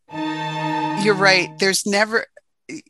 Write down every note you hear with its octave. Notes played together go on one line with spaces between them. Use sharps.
D#3 D#4 A5